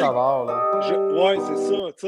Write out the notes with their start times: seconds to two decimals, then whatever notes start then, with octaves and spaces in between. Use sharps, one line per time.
0.11 D5
0.48 G4 A4 D#5
0.73 G3
1.35 D#3 G3 B3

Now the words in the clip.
Savard, là. Oui, c'est ça.